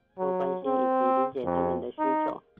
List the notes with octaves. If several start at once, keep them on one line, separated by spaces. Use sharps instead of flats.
F#3
C4
F2
D#4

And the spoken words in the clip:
多关心以及理解他们的需求。